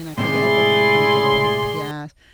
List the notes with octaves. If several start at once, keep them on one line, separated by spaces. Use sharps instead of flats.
A2 C3 G#3 E4 G#4 D5 C6